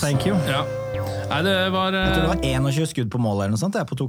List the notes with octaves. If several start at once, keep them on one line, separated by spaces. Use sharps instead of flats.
A1 C#3 C5
G2
C2 E4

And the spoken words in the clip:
thank you. Ja. Nei, det var uh... Jeg tror det var 21 skudd på mål eller noe sånt, det er på to